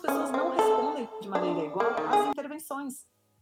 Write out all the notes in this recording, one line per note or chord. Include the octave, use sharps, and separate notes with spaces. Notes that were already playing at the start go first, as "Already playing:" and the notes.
C#4
C4
A4
D4
A#3
D#3
G#4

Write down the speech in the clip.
pessoas não respondem de maneira igual às intervenções.